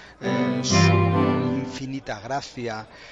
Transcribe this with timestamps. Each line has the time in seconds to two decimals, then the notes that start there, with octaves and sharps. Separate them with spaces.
0.24 C3 G3 B3
0.69 G2 E3 G3 C4 F4
1.13 C3 G3 B3 D4